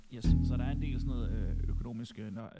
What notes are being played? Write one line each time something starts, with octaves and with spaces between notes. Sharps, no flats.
E1 C#4